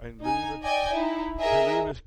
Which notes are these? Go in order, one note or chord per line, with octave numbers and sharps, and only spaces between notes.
D#4 G#5
D5 D#5 G5 G#5
D#4 E4
G#4 A#4 D#5 E5